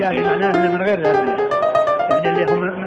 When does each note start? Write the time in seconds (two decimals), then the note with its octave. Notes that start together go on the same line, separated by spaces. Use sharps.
0.17 G#4
0.24 G4
0.29 G#4
0.42 G4
0.54 F4
1.05 G#4
1.14 G4
1.27 G4
1.38 G#4
1.51 D5
1.62 D#5
1.75 D#5
1.87 D5
1.99 F5
2.11 D#5
2.25 G4
2.35 G#4
2.48 G#4